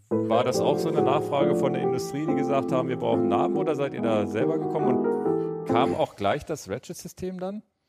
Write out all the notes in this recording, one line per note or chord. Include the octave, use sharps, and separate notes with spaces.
A2 A4 B4
A#4 C5
F3 A3 D4 F4 G4
F#4
G4
A2 F#4 G#4
F3 A3 D4 F4
E3 G4
A3 C4 F4
E3
A3 C4 F4
D#3 F#4
G#3 B3 E4
D#3 G4
F#4
F#4
G#3 B3 E4 G4
G#4 A#4
E3 G4 A4
A3 C4 F4